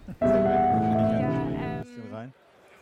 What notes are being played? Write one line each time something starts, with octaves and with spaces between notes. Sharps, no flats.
E2 B2 G3 E5
F#5
A2 E3 A3 F#5
E5
D2 C3 E3